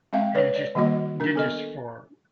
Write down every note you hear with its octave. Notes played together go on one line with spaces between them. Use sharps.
G#3 C4 E5 F5 G5
B4 C#5
D5
D#3 G3 A#3 F#4 D#5
D4 A#4
B3 A4 D#5